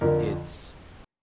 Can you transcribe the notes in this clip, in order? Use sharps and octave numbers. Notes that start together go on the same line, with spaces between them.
F2 D3 F3 A#4